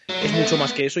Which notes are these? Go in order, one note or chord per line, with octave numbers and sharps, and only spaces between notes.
F#3
G#3
A3
B3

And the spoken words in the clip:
es mucho más que eso.